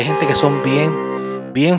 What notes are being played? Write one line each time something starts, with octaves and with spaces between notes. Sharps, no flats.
C2 G4 A#4 C5 G#5